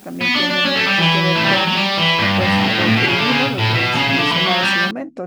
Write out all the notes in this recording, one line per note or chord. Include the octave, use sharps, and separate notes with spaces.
B3
D4
D4
C#4
A3
G3
E3
A3
G3
F#3
F#3
G3
E3
G2
G2
B2
A2
G2
A2
B2
C#3
D3
C#3
A2
B2
C#3
C#3
D3
E3
F#3
G3